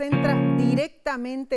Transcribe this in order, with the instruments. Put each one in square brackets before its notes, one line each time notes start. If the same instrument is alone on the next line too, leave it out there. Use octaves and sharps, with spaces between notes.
[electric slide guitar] C#3 F3 A#3 C#4